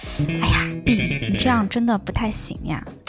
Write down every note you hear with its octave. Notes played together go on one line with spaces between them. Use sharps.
D3
E3
C#3
B2
C#3
A2
G#2
E2
F#2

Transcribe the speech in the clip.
：“哎呀，B B，你这样真的不太行呀，